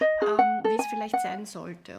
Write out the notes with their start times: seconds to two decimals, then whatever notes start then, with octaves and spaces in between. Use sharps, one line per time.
0.01 D#5
0.22 G#4
0.39 F#5
0.64 A4
0.79 G#5
1.13 F#5